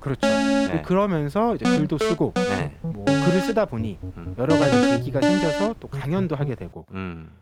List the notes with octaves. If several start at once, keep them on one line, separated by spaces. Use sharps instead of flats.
A3 C#4
F#3 B3
A3
F#3 B3
D3
E3
D3 C#4
G2
F#2
F#2
G2 D4
C#3 C#4
B2
A2 B3
C#4
B2
D4
C#3
B2
D3